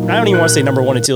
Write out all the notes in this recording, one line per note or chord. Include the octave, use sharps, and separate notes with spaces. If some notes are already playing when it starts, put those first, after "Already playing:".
Already playing: A#2 F#3 A#3 D#4
F#6
D#3 A#3 D#4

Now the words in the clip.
I don't even want to say number one and two.